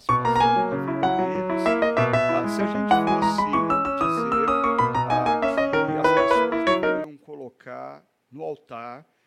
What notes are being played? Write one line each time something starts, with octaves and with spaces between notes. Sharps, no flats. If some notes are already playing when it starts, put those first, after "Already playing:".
B2 C#6
A#3 A#5
A#5
A#3 G#5
F#3
C#3
E4
F#3 F#5
F#3
F#3
E4
A#3 E5
A#3 D#5
B2 E5
B2 E5
E4
G#3
G#3
G#3
E3 F#5
G#3 G#5
G#3 A#5
G#3 B5
E3 C#6
C#4 E6
C#4 E6
E3 D#6
A#3
A#3 E6
C#4 D#6
A#3 C#6
B2 B5
B2 A#5
D#4 G#5
A#3 G#5
C#4 E5
C#4 D#5
D#3 A#4
D#3
E4 B4
E4 C#5
A#3 B4
E4
F#3 C#5
D#4 A#4